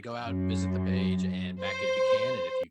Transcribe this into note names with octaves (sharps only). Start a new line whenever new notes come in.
F#2
C5